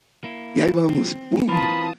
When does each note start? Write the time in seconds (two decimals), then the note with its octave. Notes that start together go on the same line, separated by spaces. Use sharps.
0.24 A#3 E4
0.90 C4
1.49 E3 C4 F4 A#4 A5 B5 D#6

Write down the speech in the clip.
Y ahí vamos. ¡pum!